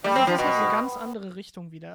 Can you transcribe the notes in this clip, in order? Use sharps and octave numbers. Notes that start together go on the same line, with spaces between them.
G3
C4
F3
B2